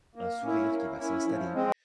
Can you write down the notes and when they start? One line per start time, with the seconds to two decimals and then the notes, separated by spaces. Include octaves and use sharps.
0.15 A#3
0.43 C#4 E4
0.70 A#3
0.98 C#4 E4
1.26 F3
1.53 G#3 C4